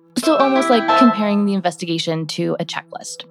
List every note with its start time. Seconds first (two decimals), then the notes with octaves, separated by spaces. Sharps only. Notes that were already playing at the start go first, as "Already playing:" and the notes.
0.23 C5 E5
0.40 G4 G5
0.56 E4 E5
0.72 E4 G5
0.88 C5 E5 A5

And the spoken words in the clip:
So, almost like comparing the investigation to a checklist.